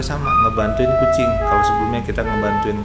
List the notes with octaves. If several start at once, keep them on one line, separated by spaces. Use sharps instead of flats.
D#6
E5
G#4
A4